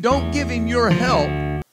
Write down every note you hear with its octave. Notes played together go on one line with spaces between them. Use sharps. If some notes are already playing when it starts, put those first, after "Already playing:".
E2
F3
D2